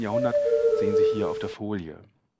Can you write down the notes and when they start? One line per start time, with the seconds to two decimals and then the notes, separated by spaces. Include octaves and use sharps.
0.12 D5
0.32 D5
0.45 A#4
0.57 A#4
0.70 A4